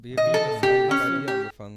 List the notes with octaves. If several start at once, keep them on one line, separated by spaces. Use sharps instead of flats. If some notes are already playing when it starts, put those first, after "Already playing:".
D#5
A4
G4
C#4
G4